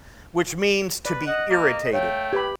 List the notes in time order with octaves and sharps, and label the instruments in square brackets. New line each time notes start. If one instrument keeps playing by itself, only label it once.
[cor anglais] B4 [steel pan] D5
[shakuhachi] D#5 [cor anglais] F#5
[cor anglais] A#3
[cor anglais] A3 [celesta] C#5 F5 [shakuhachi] G5
[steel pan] G4 B4 B5 [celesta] G#6